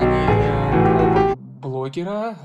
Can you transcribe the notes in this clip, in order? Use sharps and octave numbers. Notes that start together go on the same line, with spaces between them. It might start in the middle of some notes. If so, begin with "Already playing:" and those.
Already playing: B1 B2 F#3 G4
A1 G#4
A2 E3 F#4
G4
F#4
G4